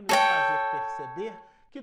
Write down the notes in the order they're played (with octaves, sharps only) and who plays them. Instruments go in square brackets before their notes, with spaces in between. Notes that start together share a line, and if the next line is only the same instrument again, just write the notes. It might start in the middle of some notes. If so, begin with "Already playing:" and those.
[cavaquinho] A4 C#5 G5